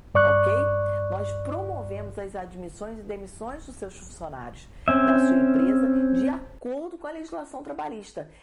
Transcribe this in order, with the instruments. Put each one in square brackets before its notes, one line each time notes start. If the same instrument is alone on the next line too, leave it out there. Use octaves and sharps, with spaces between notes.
[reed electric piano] G2 D5 C#6 F#6
[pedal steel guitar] C4 C#4 E5